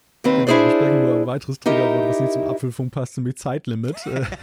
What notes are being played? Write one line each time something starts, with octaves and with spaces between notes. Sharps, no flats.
D#2 D#3 C4 B4
D4 E4 F4 G#4 C5 D5
D#4 E4 G4 A#4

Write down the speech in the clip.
Genau, wir sprechen über ein weiteres Triggerwort, was nicht zum Apfelfunk passt, nämlich Zeitlimit.